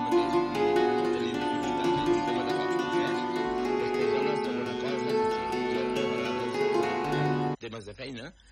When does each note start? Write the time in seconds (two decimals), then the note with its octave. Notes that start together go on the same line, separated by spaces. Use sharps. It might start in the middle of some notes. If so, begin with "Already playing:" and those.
Already playing: B3 D4
0.11 F3 F4
0.33 F3 F4
0.55 B3 G#4
0.76 B3 F#4
0.98 F3
1.05 F4
1.20 F3
1.34 D4
1.41 B3
1.63 B3 C#4
1.84 F3 D4
2.06 F3 F4
2.27 B3 F#4
2.50 B3 F#4
2.71 F3
2.79 D4
2.93 F3
3.07 F4
3.14 B3
3.36 A3 F#4
3.58 B2
3.65 G#4
3.80 B2
3.94 G#4
4.01 A3
4.22 A3
4.44 B2
4.66 B2
4.88 A3
5.09 A3 A4
5.31 B2
5.52 B2 A4
5.74 A3
5.96 A3 C#5
6.18 B2
6.25 B4
6.40 B2
6.54 G#4
6.61 A3
6.74 F4
6.82 G#3 F#4
7.04 D3
7.12 F#4
7.25 B3